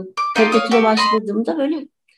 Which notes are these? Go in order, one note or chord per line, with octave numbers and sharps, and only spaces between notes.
D6
D#4 F4 G4
C#5 F5 D#6
F#4 G4 E5
D#5 B5 C6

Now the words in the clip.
karikatüre başladığımda böyle bir